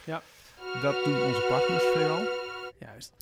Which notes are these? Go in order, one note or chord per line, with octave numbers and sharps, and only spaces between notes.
F#4 B4 F6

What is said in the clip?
Ja. Dat doen onze partners veelal. Juist.